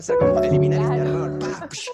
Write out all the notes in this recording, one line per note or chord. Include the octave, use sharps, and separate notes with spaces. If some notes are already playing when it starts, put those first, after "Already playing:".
B4
D2 D3 F#3 C#5
E5
D2 D3 F#3